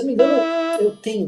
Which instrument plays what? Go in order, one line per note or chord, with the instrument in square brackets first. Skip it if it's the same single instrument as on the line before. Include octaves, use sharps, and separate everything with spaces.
[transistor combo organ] E4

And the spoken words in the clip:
não me engano, eu tenho.